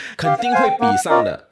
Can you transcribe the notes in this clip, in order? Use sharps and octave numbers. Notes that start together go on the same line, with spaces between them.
G4 F5
F5
F#5
C5 F5 G#5
G5
A#3 F#5
C#4 F4 A#4 D5 D#5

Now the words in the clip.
肯定会比上的。